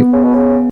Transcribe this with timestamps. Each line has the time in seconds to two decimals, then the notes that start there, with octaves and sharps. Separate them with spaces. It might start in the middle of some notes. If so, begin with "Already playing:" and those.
Already playing: B3
0.13 C#3
0.23 B2
0.34 C#3